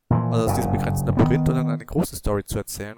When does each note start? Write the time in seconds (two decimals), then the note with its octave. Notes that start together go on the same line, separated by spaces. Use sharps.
0.10 A#2 E3 F3
0.46 F#1 G2 C#3
1.17 D#3 B3